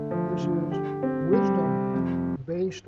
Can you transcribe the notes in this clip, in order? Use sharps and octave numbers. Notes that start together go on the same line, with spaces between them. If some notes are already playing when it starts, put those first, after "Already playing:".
Already playing: D3 A3
F3
D3
G4
C4
G3
C3
F2